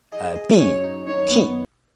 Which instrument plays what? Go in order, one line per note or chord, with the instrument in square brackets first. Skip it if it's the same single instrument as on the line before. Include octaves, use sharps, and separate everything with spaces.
[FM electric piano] G#4 [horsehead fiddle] D#5
[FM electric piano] G#4
[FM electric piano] F#2 [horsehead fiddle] C#5
[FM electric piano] D#4
[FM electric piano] D#3 [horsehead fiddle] C#5
[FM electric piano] B3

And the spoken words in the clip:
呃 B T，